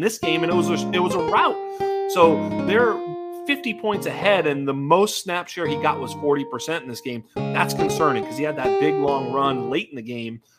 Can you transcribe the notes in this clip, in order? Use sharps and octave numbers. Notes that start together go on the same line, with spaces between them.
F4
A#2 G#3 C#4 F4
G#4
C5
A#4
G#4
G4
G4
G#2 F3 G#3 C#4 D#4
D#4
C#4
D#4
F4
C3 D#3 A#3 C#4 G#4
C5
G2 D#3 A#3 A#4
C#3 G#3 C#4 G#4
G4
G#4
G4
D#4
G4
C#3 F3 A#3 G#4
F4
G4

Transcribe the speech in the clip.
this game, and it was a, it was a rout. So they're 50 points ahead, and the most snap share he got was 40% in this game. That's concerning because he had that big long run late in the game.